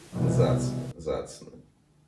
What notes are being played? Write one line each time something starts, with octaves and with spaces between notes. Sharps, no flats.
C2 B2 E3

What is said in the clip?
zacny, zacny.